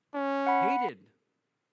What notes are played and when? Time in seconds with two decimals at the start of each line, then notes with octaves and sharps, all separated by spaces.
0.14 C#4
0.47 F#5 B5